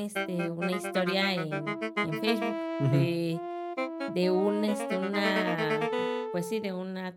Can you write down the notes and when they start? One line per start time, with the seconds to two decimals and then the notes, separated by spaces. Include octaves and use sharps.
0.15 G3 E4
0.38 G3
0.61 G3 F4
0.72 G#3
0.83 G3
0.95 F#3
1.06 F3
1.21 G3
1.36 F#3
1.51 G3 E4
1.67 G#3
1.81 A3
1.97 G#3 E4
2.12 A3
2.26 A#3
2.41 A#3
3.32 F4
3.77 C4 E4
4.00 C#4
4.22 D#4
4.67 B3 C#4
4.79 A#3
4.90 A3
5.02 F#3
5.13 G#3 D#4
5.24 A3
5.35 A3
5.46 A#3
5.57 A3 A4
5.70 A3
5.81 A#3
5.92 B3